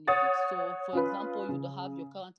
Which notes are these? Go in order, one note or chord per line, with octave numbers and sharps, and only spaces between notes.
C#5 F#5 D#6 A6
C#4 F4 B4
C#3